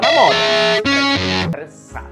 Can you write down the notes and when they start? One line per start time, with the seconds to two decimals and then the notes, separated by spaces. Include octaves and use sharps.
0.03 E5 F5
0.28 G#4 E5
0.86 C#4
1.16 F#2